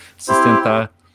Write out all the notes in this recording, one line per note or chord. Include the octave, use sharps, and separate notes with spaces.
C4 E4 G4 C5